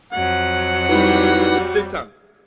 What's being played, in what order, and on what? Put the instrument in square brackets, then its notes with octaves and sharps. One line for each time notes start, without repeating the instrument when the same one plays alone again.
[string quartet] F2 F#3 [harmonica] F#5
[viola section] G3 F#4 [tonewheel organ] D#4 E4 B4